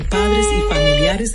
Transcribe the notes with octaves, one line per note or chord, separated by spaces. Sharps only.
G#4
D5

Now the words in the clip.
padres y familiares